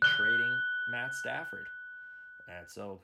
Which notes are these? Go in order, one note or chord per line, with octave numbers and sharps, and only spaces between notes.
F#6 G7